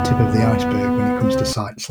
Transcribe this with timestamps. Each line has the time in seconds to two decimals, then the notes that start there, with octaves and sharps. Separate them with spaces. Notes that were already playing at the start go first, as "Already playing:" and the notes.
Already playing: F#1 E2 B2 B3
0.35 B3
1.21 D2 C3 C4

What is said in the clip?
tip of the iceberg when it comes to sites